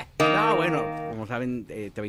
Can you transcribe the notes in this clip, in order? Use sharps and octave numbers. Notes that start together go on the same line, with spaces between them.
D#3 A#3